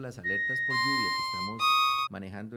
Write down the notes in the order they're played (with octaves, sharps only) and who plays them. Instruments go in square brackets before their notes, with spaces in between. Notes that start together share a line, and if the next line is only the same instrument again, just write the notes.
[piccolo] A#6
[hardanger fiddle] C6
[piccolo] C#6 [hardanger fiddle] D#6